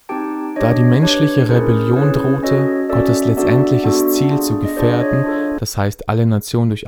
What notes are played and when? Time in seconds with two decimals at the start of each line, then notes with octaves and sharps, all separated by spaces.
0.09 C4 D#4 G4 G5 A5
0.56 D4 G4 C#5 D#5
1.02 D4 G4 B4 C#5
1.50 C#4 E4 G#4 A#4 C5
1.96 C#4 E4 G#4 B4 C#5
2.43 C#4 F#4 A4 C#5 D#5
2.89 C#4 F#4 A4 D5 E5
3.37 B3 D4 F#4 A4 D5 E5
3.84 B3 D4 F#4 A4
4.30 D4 F4 G#4
4.65 D#5
4.77 D4 F4 G#4 C5 D5
5.00 C#5 D#5
5.24 D4 F4 A4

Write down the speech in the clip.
Da die menschliche Rebellion drohte, Gottes letztendliches Ziel zu gefährden, das heißt alle Nationen durch